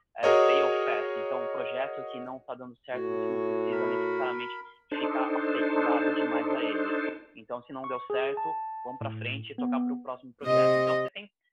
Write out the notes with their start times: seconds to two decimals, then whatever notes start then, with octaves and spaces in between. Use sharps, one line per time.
0.23 F#4 G#4 A#4 C#5 D#5
2.94 A2 F#4 C#5
3.71 A#4 B5
4.92 D4 D#4 A4 C5
7.84 C#6
8.10 G#4
8.37 A5
9.01 A2
9.58 B3
10.44 C3 D#5